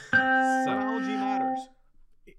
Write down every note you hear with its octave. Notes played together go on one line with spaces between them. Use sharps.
C4 G6